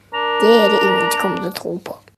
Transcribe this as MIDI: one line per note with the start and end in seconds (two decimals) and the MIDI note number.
0.14 1.56 62
0.14 1.28 70
0.14 1.39 82